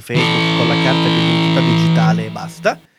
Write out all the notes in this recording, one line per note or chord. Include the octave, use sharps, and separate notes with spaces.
E3 A4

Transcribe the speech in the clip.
Facebook con la carta d'identità digitale e basta,